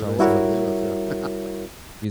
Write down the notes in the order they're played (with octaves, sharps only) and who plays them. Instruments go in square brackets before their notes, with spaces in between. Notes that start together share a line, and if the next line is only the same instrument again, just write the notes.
[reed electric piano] G3 E4 F#4 A#4 C#5 E5